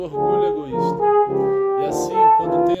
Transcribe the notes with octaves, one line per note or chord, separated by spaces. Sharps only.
D2 D3 F3 G#4
D2 C#3 F3 A#4
G#4
C#2 C#3 F3 G4
D#2 D3 F3
A4
D#2 C#3 E3 F4